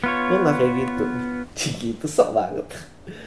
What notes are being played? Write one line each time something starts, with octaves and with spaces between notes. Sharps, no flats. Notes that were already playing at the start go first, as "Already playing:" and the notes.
B3 F4 C#5